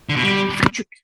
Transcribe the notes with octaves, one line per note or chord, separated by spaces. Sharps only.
D3
B2
G3